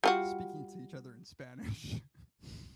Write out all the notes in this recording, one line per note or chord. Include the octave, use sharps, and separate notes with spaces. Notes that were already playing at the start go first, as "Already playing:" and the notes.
G3 F4 F#4